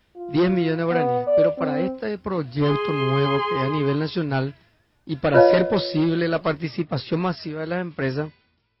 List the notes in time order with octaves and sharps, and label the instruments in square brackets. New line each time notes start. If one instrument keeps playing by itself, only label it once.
[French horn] F4
B3
D5
C4
[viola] G#4 C6
[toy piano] F4 B4 C#5 D#5 F5 A5